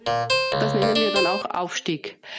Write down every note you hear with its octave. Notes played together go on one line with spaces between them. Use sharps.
A#2
C5
C#2
G2
D4
C5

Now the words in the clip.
Das nennen wir dann auch Aufstieg.